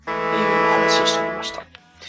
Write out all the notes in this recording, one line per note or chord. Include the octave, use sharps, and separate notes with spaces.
E3 G#3 A3